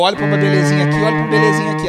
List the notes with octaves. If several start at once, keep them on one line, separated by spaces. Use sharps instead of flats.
D3
D#3
D#3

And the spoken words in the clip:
olho para uma belezinha aqui, olho para um belezinha aqui.